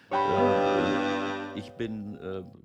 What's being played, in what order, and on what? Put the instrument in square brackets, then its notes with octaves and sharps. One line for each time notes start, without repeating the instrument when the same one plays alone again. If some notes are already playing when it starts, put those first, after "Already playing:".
[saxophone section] G2 [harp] C#5 G5 B5
[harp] B3 D#5 F5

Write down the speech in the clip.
Ähm, äh, ich bin, äh,